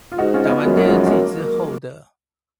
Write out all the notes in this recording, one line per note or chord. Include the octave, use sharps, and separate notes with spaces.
F4
G#2 D#4 F#4
C#4 F4
B3 D#4
F#2 G#3 B3
F#3 A#3
F3 G#3
G#3
F#3 A#3